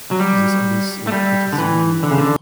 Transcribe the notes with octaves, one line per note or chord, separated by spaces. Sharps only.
F#3
G3
A3
G3
D3
E3
D3
C#3
D3